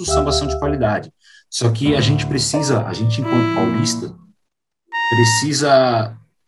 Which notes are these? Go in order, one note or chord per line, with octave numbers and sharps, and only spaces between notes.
D2 G4 E5 F5 E6
D2 A2 D3
D5 A#5
E4
A#2
A#5